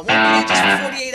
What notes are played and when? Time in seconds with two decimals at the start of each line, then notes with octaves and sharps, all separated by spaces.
0.09 A2
0.50 F#2
0.63 G2